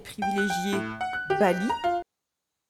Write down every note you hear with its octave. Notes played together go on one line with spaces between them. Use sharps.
G5
F#6
G5
A2
F#5
F#6
G4
A#5
F4